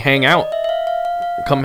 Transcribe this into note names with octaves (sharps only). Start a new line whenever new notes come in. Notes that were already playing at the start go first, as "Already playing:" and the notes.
D5
D#5
E5
E5
F5
F5
F5
F5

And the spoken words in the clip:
hang out. Come